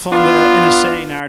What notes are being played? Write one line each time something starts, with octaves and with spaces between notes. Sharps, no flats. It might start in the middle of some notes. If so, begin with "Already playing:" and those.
B3 D4 F4